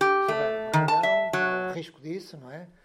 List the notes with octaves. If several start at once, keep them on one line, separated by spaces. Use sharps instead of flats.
G4
A3
D#3
A5
E5
F#3